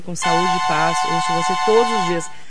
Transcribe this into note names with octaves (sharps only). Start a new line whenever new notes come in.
F#5 A5 C6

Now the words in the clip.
com saúde e paz. Ouço você todos os dias.